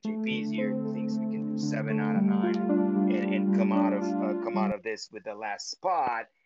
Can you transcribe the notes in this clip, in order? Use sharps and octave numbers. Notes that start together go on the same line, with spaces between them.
A3
D3
C4
A3
A3
D3
D3
A3
G3
F4
D4
G3
G3
G3
D4
F4
F4
G3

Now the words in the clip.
JP's here. He thinks we can do seven out of nine and and, and come out of uh, come out of this with the last spot.